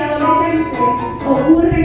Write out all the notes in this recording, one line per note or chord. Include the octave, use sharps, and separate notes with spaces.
B3 D#4 E4 D#5
F#3 B3
C#3 E3 F#3 A3 F4 B4
F#3 F4 A5 A#5
B2 F3 A3 D4 E4 C#5
D#3 E3 B3 C#5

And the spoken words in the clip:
adolescentes ocurren